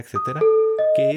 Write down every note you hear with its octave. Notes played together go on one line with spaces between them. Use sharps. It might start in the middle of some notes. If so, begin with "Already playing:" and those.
D#6
A4
D#5